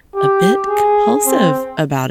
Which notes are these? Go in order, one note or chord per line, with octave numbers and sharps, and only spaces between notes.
G4
G#4
C4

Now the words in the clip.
a bit compulsive about